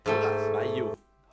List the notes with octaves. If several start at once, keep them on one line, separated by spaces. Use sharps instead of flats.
G#2 A3 G5